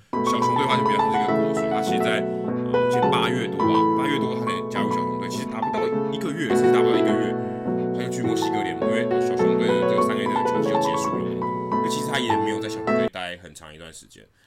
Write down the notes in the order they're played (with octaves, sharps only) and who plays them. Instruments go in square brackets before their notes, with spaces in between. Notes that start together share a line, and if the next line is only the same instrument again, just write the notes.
[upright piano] B2 A3 B5
C#6
B5
A5
C#3 A3 B5
B5
A5
F#5
C#3 E3 A3 E5
E5
F#5
B2 F#3 A3 F#5
E5
B2 A3
B4
F#5
C#3 F#3 A3 A5
A2 E3 A3 B5
B5
B2 A3
C#6
B2 F#3 A3 B5
B5
B2 A3
A5
A4
C#3 A3
B2 A3 F#4
F#4
A4
E4
B2 A3 F#4
B2 F#3 A3
A2 E3 A3 F#4
A5
F#5
B2 A3 C#5
F#4
B2 F#3 A3 A4
B4
C#5
B2 A3 C#6
B5
A5
B4
C#3 E3 A3 A4
C#5
A5
B5
C#6
C#6
B2 F#3 A3
B5
B2 A3 B5
A2 A3 A5
B2 A3 E5